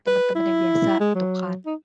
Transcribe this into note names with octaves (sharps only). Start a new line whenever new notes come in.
B4
E4
G#3
F#3
D#4